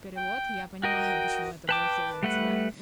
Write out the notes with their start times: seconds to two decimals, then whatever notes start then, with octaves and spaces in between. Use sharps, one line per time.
0.17 G5
0.83 F#4 A#4 D#5 G5
1.69 B4 G5 A5 D6
2.23 G3 A3 B4 F#5